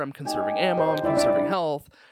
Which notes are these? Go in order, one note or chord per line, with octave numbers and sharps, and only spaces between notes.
D#4 G4 G#5
C5
G3 E4 D5 E5
D4 D5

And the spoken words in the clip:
I'm conserving ammo. I'm conserving health.